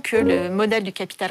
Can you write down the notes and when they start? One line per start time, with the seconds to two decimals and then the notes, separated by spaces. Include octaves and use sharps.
0.15 A#4
0.20 C#4
0.26 A#4
0.31 C5
0.37 C#5